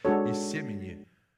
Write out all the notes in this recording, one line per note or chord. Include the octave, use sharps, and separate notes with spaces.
G#3 D4 F#4 A4 C#5